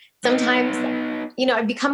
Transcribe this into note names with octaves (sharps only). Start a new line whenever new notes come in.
B3 D#4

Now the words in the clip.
sometimes you know, I've become